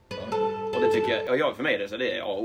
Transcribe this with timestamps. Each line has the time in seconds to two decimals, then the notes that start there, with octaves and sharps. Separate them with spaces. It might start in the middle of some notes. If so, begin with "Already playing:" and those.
0.11 B4
0.32 A4
0.73 A4
0.94 A4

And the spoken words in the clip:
Ja, Och det tycker jag, ja, jag för mig är det så det är A och